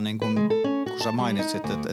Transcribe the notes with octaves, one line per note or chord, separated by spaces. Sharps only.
B4
G#3
A4
C#4
F#4
A5
G3
D#4
D2